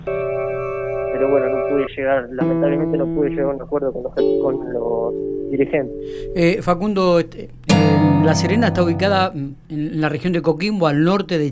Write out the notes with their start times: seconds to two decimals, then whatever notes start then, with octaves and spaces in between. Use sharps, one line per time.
0.07 G4 C#5 D5 E5
2.41 E3
4.17 D4 F4 G4 A4 C#5
7.69 G2 C3 E3 B3 F5 A#5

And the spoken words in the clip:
pero bueno, no pude llegar, lamentablemente no pude llegar a un acuerdo con los, con los dirigentes. Eh, Facundo, eh, La Serena está ubicada en la región de Coquimbo, al norte de